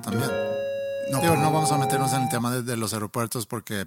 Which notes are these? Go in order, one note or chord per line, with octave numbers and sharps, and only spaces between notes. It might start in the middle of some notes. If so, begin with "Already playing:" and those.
Already playing: A#2
G#2 A#4
C#5
C#5
G#2 G#5
C3
G5
C#3
G5
C3
C#3
D#3